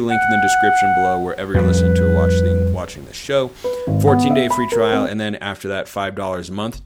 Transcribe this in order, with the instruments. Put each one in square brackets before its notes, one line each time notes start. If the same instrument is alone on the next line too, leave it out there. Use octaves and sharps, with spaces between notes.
[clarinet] F#5
[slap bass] F2 F3 G3 [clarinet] B4
[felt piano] B4
G#1
B3
E5
B5
A#4
C4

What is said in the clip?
Link in the description below wherever you're listening to or watching watching this show. 14 day free trial, and then after that, $5 a month.